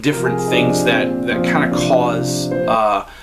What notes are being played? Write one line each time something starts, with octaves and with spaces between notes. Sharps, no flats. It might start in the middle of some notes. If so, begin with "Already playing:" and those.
C3 F3 A#4
G#4
G#4
D#4
C3 F3 D4
A#2 F3 C4
A#2 F3 C4
C3 F3 D4
C3 F3
A#2 F3 C5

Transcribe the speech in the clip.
different things that, that kind of cause uh,